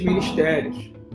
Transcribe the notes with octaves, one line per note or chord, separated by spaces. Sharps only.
G#3
B3
G3
B3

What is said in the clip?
ministérios: